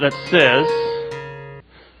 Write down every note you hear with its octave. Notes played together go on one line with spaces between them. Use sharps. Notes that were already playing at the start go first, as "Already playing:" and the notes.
Already playing: C#3
C5
C#4
A#4
C#4 C#5
C#3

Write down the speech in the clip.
that says,